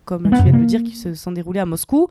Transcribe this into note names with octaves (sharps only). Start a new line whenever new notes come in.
G#3
B3
F#2
C3
A#3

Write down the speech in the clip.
comme tu viens de le dire, qui se sont déroulés à Moscou.